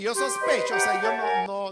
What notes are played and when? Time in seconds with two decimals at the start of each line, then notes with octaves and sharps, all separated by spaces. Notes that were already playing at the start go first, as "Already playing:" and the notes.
0.14 G4 C6
0.41 B4 C5 D#5
0.70 G4 F#5 A#5
0.88 G4 F#5
1.02 C#5 E5 A5
1.20 A#4 F#5 G#5